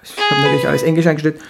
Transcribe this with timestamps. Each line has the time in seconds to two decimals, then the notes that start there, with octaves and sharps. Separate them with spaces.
0.17 G#4
0.46 B4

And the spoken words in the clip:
Ich habe natürlich alles Englisch eingestellt.